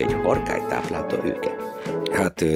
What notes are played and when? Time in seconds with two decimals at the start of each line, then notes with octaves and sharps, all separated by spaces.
0.02 A2 G#3 B3 G#4
0.49 A4
0.95 F#3 A3 D4 C#5
1.19 B4
1.42 A4
1.88 E3 G#3 C#4 G#4 B4
2.12 A4